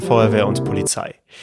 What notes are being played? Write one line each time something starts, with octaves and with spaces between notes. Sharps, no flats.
F3 G3
A2 A#3
G3
C3
E4
D3 G3